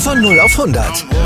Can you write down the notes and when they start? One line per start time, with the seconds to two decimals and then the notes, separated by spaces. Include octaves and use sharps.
0.15 G#6
0.23 F7
0.30 C#7